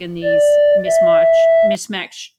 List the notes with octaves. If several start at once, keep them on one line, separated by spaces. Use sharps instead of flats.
D5
E5